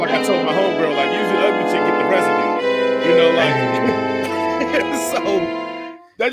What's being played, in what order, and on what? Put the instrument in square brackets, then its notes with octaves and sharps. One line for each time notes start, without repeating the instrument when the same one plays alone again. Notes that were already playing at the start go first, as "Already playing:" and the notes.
Already playing: [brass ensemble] D2 D3 G#3 B3
[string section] C4
E4
[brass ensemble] G#2 G#3 B3 D4 F4 [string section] G#4
[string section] G#4
A4
A4
[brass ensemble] C2 C3 G#3 C4 [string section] B4
[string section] B4
A4
A4
[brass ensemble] A2 F3 B3 E4
[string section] G#4
F4